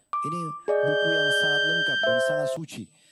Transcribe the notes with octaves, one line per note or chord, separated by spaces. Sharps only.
D6
G#4 D5 D#5 G6
C5 E5